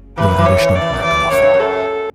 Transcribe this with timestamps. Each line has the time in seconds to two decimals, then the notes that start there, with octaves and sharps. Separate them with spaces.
0.17 E3 B4
0.28 F#2
0.38 E3
0.46 F#2 C#5
0.60 E3
0.71 F#2 D5
0.81 E3
0.93 F#2
1.03 E3 D5
1.31 F#2 C#5
1.42 G2
1.54 F#2
1.60 A4